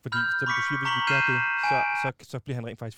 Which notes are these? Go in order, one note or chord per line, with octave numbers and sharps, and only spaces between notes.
B5 F6 G6
B5 C#6 D6 B6 C#7
A#5 C#6 B6 F#7
F6 G6 C7 D#7 E7
G#5 D7